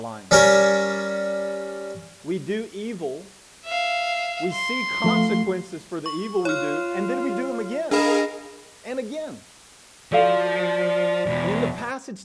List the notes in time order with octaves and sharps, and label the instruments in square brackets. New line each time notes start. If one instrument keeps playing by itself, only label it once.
[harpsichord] G3 C#4 A#4 C#5
[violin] E5 F5
C6
[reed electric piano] F3 A3 F5
[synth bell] C#6
[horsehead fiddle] F4 [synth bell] C#5 F6
[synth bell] D4 B5 [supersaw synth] G#4 A#4 F5 [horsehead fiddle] D#5
[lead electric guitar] F3 [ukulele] F#4 A4 F5 [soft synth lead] D5
[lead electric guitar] E2 B2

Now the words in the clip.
Line. We do evil, we see consequences for the evil we do, and then we do them again and again. And in the passage